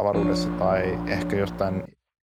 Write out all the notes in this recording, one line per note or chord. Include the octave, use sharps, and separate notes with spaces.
A#1 F3 D4 C#5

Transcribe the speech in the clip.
avaruudessa tai ehkä jostain